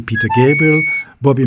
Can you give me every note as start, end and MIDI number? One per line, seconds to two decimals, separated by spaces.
0.15 0.25 92
0.30 0.46 81
0.48 1.00 97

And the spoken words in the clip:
Peter Gabriel, Bobby